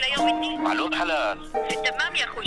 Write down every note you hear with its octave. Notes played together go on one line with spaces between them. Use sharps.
D#4 F5
D#4 E4
A4 D#5 G5